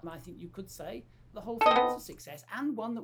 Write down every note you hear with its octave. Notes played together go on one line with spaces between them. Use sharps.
B3 C4 A4 D#5